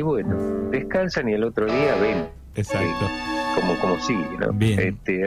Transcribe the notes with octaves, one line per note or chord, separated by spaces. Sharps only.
G2 A3
G#4 B4 D5 E5
B3 D#4 C#5 A5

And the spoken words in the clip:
bueno descansan y al otro día ven exacto. eh, como como sigue ¿no? Este,